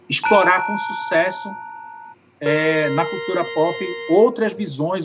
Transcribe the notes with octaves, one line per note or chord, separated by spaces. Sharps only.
A5 A#5 F#6 D7
A#4 A#5 C6